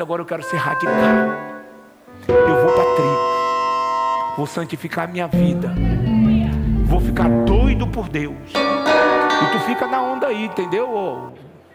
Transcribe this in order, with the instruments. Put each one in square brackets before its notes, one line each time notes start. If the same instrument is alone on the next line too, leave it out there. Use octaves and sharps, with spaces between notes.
[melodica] C5
[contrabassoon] D2 [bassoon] C3 [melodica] F#4 B4 C#5
[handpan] F#4 B4
[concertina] E5 A#5 C6
[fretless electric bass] F3
A1
B2
A3
D2
A1
G1
A#2
A#2
G#1
[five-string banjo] C#4 D5
[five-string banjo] B3 D#4 G#5 [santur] D4 F#4 A#4
[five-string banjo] G4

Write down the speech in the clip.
agora eu quero ser radical. Eu vou para trigo. Vou santificar a minha vida vou ficar doido por Deus. E tu fica na onda aí, entendeu?